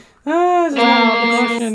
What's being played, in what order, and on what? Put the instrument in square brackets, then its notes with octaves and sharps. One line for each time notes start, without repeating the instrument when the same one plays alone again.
[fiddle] A#3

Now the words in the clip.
ah, this is wow, not even a this question.